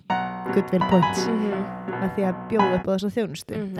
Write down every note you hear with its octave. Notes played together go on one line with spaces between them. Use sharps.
B1 F#5 A#5
B2 F#3
B1 B5
A#5
G#5 B5
B2 F#3
B1
B2 F#3
B1
B2 F#3 G#5 B5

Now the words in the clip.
goodwill points Mhm. með því að bjóða upp á þess að þjónustu Mhm.